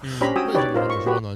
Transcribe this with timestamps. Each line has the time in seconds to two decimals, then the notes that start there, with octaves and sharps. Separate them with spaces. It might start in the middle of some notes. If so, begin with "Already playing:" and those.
0.21 C#4 D4 G4 C5 A#5 B5
0.36 F#4 G5 G#5 D#6 E6
0.55 D#4 G4 B4 C#5 D5
0.75 F4 A#4 C5 D#5
0.90 C#6
1.06 F#4 G4 B4